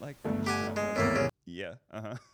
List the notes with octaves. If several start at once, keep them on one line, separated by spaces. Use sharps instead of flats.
G1 A3
G4 F#5 G#5
G#3
G#1 E2 A2 A3 A#3
C2 C#3